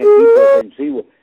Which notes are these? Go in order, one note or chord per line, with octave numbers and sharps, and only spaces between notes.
G#4
A#4
C#5